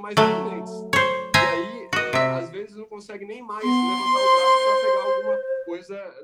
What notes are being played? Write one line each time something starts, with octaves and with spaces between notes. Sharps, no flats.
F#3 A3
C5 C#5
C5 E5 G#5 A#5
F#4 D#5
C3 E5
B3 C6
C5